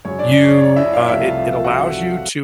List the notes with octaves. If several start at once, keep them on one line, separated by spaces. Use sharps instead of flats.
F#2 C#3 F#3 C#5
D4 D5
D4 D5
C#5
D5
C#5
E4 E5
F5
C2 C3 F3 A3 E5
F4 F5
F#4 F#5